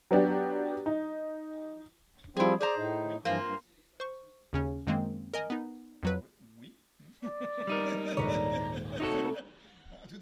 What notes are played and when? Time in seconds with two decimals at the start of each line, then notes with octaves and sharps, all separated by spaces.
0.11 F#3 B3 D4 G4
0.86 D#4
2.37 F3 G3 C4 E4 G#4
2.61 G#4 C5 D5 A#5
2.77 A2 D#4
3.25 G2 E3 F3 A#3 C4 F4
3.44 G2
4.00 C5 C#6
4.53 D#2 C#3 C#4
4.87 F#2 D#3 G#3 A#3 C4
5.34 A#4 D#5 G#5
5.50 B3 D#4
6.03 F2 F#3 B4
7.23 D5
7.67 G3 D#4 A#4
8.17 D#1 G#2 D4 B4 C#5 A#5
9.00 C3 A3 D#4 F#4 A4 C#5